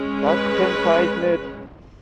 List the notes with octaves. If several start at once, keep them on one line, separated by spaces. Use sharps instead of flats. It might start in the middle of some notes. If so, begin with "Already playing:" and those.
Already playing: G#3 C#4
B4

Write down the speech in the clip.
das kennzeichnet